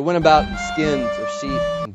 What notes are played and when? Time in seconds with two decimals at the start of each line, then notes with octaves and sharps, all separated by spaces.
0.21 G3 G5
0.38 G3
0.53 F5
0.85 G3 D5
1.48 E3 D5